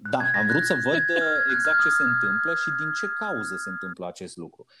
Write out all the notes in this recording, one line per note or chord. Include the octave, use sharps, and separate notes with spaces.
F#6
G#6
A#6
F#6
G#6
F6
G#6
F#6
F6
D#6